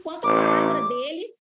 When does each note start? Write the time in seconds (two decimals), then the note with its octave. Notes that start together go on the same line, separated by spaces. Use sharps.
0.24 A1 D6